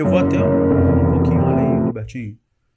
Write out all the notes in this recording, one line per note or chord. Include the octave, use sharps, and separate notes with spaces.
F#2
F#1
F#1
F#1
F1
E2
E2
B2
C3
A3
F3